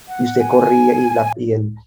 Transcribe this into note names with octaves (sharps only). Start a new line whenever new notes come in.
F#5
F#5
G#5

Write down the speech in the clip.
y usted corría y la, y,